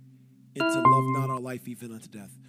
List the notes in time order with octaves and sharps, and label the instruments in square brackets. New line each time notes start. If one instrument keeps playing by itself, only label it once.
[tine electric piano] E4 F6
[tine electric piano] C3 [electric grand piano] C6